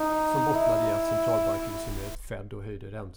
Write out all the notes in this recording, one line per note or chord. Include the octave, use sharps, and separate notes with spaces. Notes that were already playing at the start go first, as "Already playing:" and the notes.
Already playing: D#4
E4